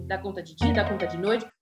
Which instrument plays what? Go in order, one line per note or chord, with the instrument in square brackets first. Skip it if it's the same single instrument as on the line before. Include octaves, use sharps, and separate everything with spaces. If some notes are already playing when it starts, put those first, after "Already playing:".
Already playing: [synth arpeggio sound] F2 C3 F3
F2 D#3 F#3 A#3 F#5 A#5
D#5 F#5
C5 D#5
D#5 F#5
F#5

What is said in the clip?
Dá conta de dia, dá conta de noite.